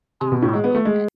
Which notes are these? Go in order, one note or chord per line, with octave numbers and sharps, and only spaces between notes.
C3
B2
A2
G#3
B3
A3
G#3